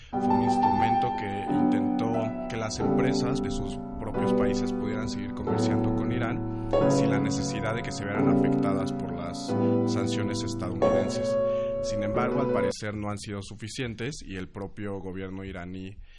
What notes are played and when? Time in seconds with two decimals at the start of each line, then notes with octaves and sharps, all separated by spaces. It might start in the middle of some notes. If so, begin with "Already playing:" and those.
0.13 B2 G3 B3 G5
0.30 A5
0.47 G5
0.63 A5
0.80 G5
1.47 D3 F#3 B3
2.14 E5
2.80 C#3 G3 B3 A4
4.14 B2 G3 B3 B4
5.47 A2 F#3 B3 A4
6.73 C#5
6.80 C#3 F#3 A3 B4
8.14 C#3 G3 B3 A4
9.48 A2 G3 B3 B4
10.81 B2 A3 C#5
12.14 B2 A3
12.31 B4
12.49 B4